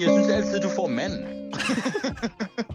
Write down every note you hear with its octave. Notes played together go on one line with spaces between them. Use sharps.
G#3 C#4 C5 D5